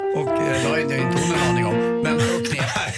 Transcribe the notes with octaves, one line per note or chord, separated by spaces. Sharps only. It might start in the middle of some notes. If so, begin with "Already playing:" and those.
Already playing: G4
E4
A#3
F3
F3
A#3
A#3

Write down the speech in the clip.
Och eh, det har inte inte hon en aning om. Men, och knep.